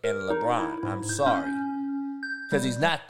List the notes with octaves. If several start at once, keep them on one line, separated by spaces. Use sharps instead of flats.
A#4
D#4
E4
G#2
G6
C#4
G6
G3